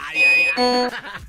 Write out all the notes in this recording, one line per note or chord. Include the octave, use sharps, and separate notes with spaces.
D#7
B3 C#7